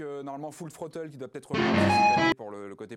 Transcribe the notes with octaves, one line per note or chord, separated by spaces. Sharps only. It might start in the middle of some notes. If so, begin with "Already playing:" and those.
F3 A3
G2 D#5
G#5
E4